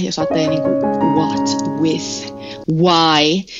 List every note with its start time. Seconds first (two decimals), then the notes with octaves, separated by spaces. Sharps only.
0.20 C#5
0.30 C#4 D#5
0.47 C#3 C#5
0.65 C#4 C#5
0.82 G#3 G#5
1.01 C#3 A#5
1.17 C#3 G#5
1.35 C#4 A#5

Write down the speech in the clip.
jos ajattelee niin kuin what, with, why,